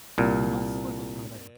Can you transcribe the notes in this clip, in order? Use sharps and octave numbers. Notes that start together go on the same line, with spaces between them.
C2 A#2